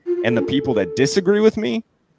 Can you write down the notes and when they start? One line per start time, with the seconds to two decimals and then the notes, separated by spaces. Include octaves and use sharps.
0.06 F4
0.17 F4
0.27 A4
0.38 C#4
0.48 A4